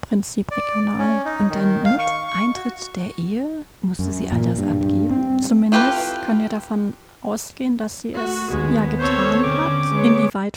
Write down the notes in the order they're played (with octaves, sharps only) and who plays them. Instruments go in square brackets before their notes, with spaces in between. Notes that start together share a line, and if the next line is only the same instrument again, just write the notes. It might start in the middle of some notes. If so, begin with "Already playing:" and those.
[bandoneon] D5
C#4
D#4
D#3
F5
C#6
C#6
F#4
[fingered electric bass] F#2
A#2
G2
G2
C4
[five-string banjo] E4 F4 G4 A4 B4
[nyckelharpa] A3 [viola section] F#4
[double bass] D#2 [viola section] G#3 [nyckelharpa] B3
[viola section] C4 A4 C#5 [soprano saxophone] C5
[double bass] D3 [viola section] C4 C#4 [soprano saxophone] D6
[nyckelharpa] G#3 C#5 [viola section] B3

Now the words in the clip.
Prinzip regional. Und dann mit Eintritt der Ehe musste sie all das abgeben? Zumindest können wir davon ausgehen, dass sie es ja getan hat. Inwieweit